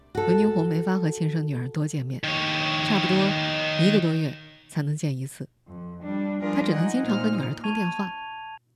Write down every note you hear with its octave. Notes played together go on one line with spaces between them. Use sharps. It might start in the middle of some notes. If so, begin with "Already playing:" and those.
F#4 A4
D#3 C#5
F2
G3 D4
F3 G3 D4 F4 G#4 A#4
D#4 D#5 F#5 G#5
A#2 D#4 C5 F6
A5 C#6 G#6 D#7 F7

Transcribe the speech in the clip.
文军红没法和亲生女儿多见面，差不多一个多月才能见一次。他只能经常和女儿通电话。